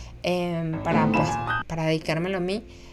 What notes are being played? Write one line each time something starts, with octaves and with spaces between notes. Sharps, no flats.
G#1
A2 D3 D#3 A3 B3 C4
D#1 F3 F5 G#5 B5 E7
A#2 G#5
A5 D#6 F#6 G6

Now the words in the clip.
em, para pues para dedicármelo a mí.